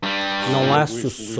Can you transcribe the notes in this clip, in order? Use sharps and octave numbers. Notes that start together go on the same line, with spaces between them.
G2 G3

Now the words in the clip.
não há Luís, sucessor.